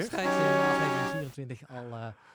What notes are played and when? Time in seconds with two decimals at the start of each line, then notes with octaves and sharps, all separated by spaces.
0.24 F#3 C#4 D#4 G4 C#5